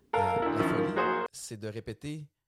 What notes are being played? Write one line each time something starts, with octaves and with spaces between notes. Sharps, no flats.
A4 A#4 F5
D2 E4
F#2 D#3 F3
A#3 F#4 G#4 C5 D#6